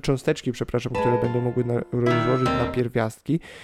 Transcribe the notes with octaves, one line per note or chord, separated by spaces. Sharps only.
G#3 B4 A5
F4
D#3 G3 E4 E6
D#2 D3 G3 C4